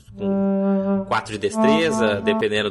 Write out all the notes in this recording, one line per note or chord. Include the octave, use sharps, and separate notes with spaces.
G3
A3
A3
A3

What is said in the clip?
com 4 de destreza, dependendo